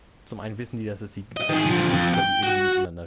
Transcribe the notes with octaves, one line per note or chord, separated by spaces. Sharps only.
D#5
D#3 G#4
D3 F3
F2
G5
F#4